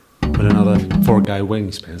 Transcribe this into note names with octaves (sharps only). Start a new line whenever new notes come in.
D2
A1
F#3 G#3
F#2
E3 G3
G3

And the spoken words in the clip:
with another four guy wingspan.